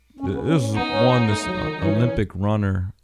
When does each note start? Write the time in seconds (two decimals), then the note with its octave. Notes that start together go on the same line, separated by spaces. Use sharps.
0.20 C#4
0.35 B3
0.47 C#4
0.60 C#4
0.74 B3 D#4
0.89 C#4
1.01 B3
1.27 A3 D#4
1.45 F#3
1.63 D#3
1.81 E3 C#4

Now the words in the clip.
there's one this uh, Olympic runner.